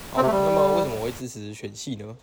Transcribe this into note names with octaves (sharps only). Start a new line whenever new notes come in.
C4
C3
A3
G3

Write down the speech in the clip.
好，那么为什么我会支持选系呢？